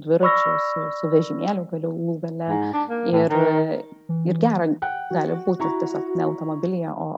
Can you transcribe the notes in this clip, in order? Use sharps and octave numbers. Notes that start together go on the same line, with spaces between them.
D5 B5 C#6 E6 F6 A#6
G#2
D4
A#3
A2
D#3
E3
F#5 G5 F#6
F#4
E4 A#5 C#6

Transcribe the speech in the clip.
dviračiu, su, su vežimėliu, galiu gale ir, ir gera gali būti tiesiog ne automobilyje, o,